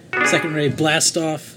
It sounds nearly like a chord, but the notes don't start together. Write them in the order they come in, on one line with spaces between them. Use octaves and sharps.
F#4 B3 D4 G#4